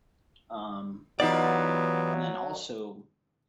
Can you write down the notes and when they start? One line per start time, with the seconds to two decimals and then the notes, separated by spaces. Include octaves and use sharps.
1.20 E3 F#3 B3 D#4 F4 G4 D5